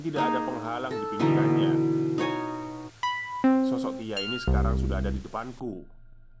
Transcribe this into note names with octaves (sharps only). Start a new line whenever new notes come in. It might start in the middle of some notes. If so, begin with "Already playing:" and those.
A#3 D#4 G#4
A4
B2 D3 E3 D#4
D#4 F#4 C#5 G#5
B5
C4
F6
C2